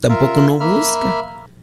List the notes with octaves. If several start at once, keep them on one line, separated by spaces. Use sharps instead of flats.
F4 A#4 E5
A#3 E5 B5 F6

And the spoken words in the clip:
tampoco no busca.